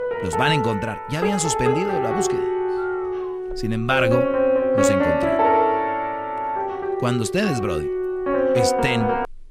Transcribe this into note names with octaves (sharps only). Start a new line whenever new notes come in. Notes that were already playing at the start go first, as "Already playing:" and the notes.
Already playing: B4
A#4
A4
G#4
A4
G#4
G4
F#4
C4
C#4
C4
C4
C#4
D4
E4
A4
A#4
G4
F#4
G4
F#4
C#4
C4
B3
A#3
B3
A#3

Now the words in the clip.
los van a encontrar. Ya habían suspendido la búsqueda. Sin embargo, los encontraron. Cuando ustedes, Brody, estén,